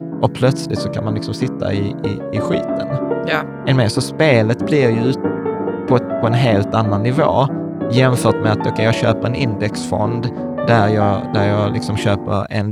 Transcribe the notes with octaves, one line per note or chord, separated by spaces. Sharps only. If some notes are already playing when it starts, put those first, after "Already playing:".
Already playing: C#3 E3
C#2
C#3 E3
C#2 D5
C#3 E3
C#2
C#3 E3
C#2 A#4
C#5
C#3 F3 D5
E5
C#2 E5
D5
C#3 F3
A#4
C#2
C#3 F3
C#2
C#3 F3
A1 C#5
A4
G2 F3
A4
A1 A#4
A4
G2 F3
A#4
A1 C#5
E5
G2 F3
F5
A1
G2 F3 D5
A1
G2 E3
A1 C#5
A#4
G2 E3 A#4
A#4
A1
A5
G2 E3 E5
C#5
A1
G2 E3
E2
D3 F3
E2 C#5
D5
D3 F3
F5
E2 G5
D3 F3
E2
D3 F3